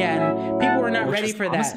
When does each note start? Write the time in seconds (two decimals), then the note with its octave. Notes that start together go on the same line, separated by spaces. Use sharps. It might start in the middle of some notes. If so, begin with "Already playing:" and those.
Already playing: A2 F#3 C#4 E4
0.16 E5 G#5
0.60 F#5 A5